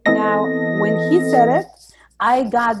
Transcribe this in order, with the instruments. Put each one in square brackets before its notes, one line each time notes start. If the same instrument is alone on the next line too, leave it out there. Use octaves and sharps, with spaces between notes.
[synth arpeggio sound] E3 B3 C4 A4 D#5 A#6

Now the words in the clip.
Now, when he said it, I got